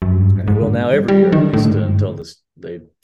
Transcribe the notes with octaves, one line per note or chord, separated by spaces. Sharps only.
F#2
G2
G#2
A2
G#2
D3
G3
G3
F#3
D#3
D3
A2
G#2
G2